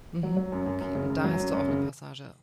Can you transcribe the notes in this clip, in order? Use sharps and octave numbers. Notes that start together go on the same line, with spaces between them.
F#3
F#3
F#2
F#2
F#2
C#3
F#2
F#3
F#2
F#2
C#3